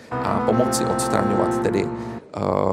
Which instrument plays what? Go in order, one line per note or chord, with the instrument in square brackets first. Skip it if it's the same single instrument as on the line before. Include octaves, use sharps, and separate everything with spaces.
[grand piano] C2 [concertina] B3
[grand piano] A3 [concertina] A#3
[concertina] B3
[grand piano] A#2 [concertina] C4
[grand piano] F3
C2
A3
A#2
F3